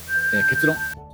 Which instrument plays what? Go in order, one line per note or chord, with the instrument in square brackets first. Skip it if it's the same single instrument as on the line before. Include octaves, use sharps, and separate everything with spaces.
[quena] G6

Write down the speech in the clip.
えー、結論。